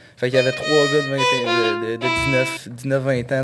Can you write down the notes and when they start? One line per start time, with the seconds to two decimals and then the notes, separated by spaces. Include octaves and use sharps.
0.34 D#5
0.62 D#5
1.18 B4
1.46 F4
2.02 E4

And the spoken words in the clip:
Fait qu'il y avait trois gars de, 20 ans- de, de, de 19, 19-20 ans